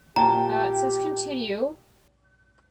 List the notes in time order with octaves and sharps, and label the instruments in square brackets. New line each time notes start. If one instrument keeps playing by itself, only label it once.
[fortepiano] A#2 G5 A5 [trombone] G4 [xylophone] A#5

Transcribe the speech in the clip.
uh, it says continue.